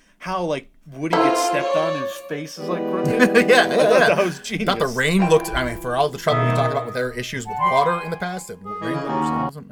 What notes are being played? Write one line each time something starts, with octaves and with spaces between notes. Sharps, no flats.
C4 E4 F4 A4
C#5 D5
E3 G#3 B3 G4 B4 D5
E3 F4 G5
B2 D#3 D#5 E5
F#5 A5
D5 G5 B5 C6
G#5
G#4
E3 D#5
C#3
D#2 C#4 F#4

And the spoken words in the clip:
how like Woody gets stepped on and his face is like crooked. yeah, yeah, I thought yeah. that was genius. Thought the rain looked. I mean, for all the trouble we talked about with their issues with water in the past, the rain looks awesome.